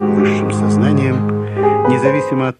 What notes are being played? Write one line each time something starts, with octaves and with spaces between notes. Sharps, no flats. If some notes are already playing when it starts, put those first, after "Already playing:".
Already playing: G#2 D#3 G#3 F#4 G4
G4
G4
G#4
B4
C5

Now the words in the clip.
высшим сознанием, независимо от